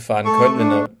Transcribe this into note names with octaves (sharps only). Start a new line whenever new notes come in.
A3 A4 C#6
D4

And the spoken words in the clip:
fahren können, wenn er,